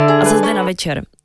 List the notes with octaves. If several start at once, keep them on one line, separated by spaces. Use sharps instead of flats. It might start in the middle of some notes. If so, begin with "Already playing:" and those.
Already playing: D3 E4
G#4
B4
C#4